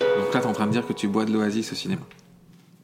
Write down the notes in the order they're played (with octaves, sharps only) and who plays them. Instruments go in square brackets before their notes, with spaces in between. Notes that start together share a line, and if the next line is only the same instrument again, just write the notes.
[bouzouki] C#3 A#3 B3 [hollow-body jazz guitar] B4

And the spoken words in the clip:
Donc là, tu es en train de dire que tu bois de l'oasis au cinéma.